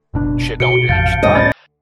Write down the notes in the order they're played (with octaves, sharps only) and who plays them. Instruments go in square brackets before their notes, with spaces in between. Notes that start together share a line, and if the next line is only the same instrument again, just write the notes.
[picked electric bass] F#1 B2 D4
[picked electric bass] B2 [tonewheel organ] F#4 [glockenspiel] C#7 D7 G7
[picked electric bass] A1 F2 C3 [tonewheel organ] F5 [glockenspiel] A5 G6 A6
[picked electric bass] D2 G2 [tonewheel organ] C5 [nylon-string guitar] D#5
[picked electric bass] A2 B3 C#4 [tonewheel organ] D5 A6 [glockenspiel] B5 G6